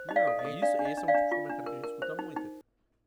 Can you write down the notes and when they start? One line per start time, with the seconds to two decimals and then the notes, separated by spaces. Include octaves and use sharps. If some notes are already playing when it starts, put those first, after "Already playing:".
Already playing: C5
0.09 D#4 D#5
0.16 D5 F5
0.27 A4
0.39 D#5
0.45 A4
0.62 D4 D5 F5
0.79 D4
0.85 D#5
0.97 D4
1.08 D5 F5
1.15 D4
1.32 F4
1.50 D4
1.66 A#4
1.84 A#4
2.02 C5
2.19 D#4
2.37 D#4